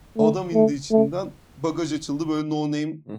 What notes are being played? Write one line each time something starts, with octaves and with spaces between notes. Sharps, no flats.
A3
A3
A3